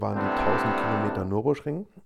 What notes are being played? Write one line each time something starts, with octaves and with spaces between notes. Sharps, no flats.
A2 C3 G3 B3 C4 D4